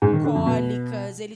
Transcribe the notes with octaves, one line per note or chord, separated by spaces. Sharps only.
G#2
D#3
D3
F2
B2